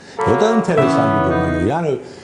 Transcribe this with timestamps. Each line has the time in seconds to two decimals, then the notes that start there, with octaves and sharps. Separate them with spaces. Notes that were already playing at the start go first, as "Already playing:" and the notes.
0.19 F#3 A#3 A4 B5
0.78 C#3 E3 B3 C#4 E5
1.30 D#4